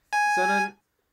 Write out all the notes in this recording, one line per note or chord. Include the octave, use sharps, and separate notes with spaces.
G#5